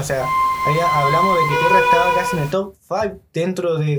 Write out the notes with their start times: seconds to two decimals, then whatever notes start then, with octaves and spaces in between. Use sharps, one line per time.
0.22 C6
0.58 C6
1.51 B4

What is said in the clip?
O sea, ahí hablamos de que Terra estaba casi en el top 5 dentro de,